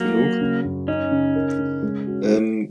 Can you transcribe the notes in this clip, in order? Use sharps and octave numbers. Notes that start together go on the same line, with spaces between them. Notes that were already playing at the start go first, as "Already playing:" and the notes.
Already playing: F#3 A#3
F#3
C#3
F#2
C#4 D#4
C#3
A#4
C#3
G#3
F#4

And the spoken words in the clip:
genug. Ähm,